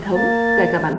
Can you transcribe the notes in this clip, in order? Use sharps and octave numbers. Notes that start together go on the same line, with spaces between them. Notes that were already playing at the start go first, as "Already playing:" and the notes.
A#3 A6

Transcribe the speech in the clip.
thống, kể cả bản